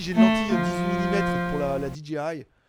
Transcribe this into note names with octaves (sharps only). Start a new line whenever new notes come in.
A3
F3